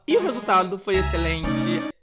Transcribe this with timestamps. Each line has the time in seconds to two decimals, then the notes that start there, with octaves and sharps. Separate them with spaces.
0.10 G#3
0.94 C#2 E5 G#5 A#5
1.43 C3 A3 C#4 D#4 D5